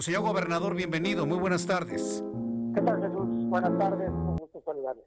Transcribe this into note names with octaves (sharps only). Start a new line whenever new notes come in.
F3 A3
F3
G#3 C4 E4
F3
G#3 C4 E4
A#2
F3 A3 C#4 E4
A#2
F3 A3 C#4 E4
E2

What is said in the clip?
Señor gobernador, bienvenido. Muy buenas tardes. ¿Qué tal, Jesús? Buenas tardes, un gusto saludarle.